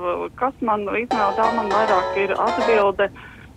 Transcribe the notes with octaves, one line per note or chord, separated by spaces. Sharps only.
B3 A4 G5
D#4 F#4 A#4
D#3 F3 C4 G4 A4
F#3 A4 B5
F4 A4 C5 F5
A3 A#3 C5 C#5 D#5